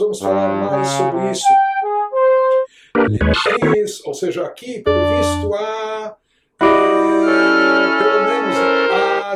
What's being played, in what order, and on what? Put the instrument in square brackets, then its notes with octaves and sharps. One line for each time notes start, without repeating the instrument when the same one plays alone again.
[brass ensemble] G2
C#3
C3
G5
G#4
C5
[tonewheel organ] A#3 D4 G4 A#4 B4
G#2
D#2 G#3 B4 C#5
A5 C6 C#6 D#6 F6 F#6
G#4 A4 B4 D5 D#5 F5
D#3 A#3 C4 E4 F#4 C#5
[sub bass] F2 [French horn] D4 [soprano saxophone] D5
[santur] E4 [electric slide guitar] F#4 D5 D#5
[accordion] C#4 A4 [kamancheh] F6
[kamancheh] A#4 C5
[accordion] G4